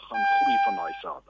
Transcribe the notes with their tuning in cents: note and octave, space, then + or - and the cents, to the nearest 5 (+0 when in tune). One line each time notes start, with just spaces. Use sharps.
G5 +20